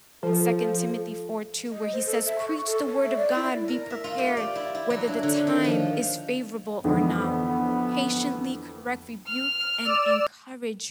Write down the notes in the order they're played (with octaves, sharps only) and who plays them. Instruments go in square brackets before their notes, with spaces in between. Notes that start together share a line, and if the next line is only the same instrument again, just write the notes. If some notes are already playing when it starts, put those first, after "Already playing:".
[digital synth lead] F3 [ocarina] A4
[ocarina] A4
[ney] D#5
C5
A4
E5
C#6
A4
C#5
E5
D5
E4
[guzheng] A#4
E5
F4
G4
D5
E4
E4
F#3
D4
D3
D#3
F3
[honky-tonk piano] F2 D3 E3 [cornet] B3
[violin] F6
[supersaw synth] D5 E6 E7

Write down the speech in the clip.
in 2 Timothy 4 2, where he says, Preach the word of God, be prepared whether the time is favorable or not. Patiently correct, rebuke, and encourage